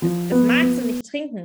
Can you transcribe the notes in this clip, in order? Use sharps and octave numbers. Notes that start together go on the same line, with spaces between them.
F3
B3
B3